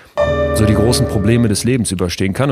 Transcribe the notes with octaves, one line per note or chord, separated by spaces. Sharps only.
D#2 C#3 D5